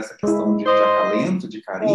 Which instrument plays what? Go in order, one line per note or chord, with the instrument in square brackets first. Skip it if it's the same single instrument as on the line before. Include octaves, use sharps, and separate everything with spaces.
[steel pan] G#3 E4
[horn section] C5 D#5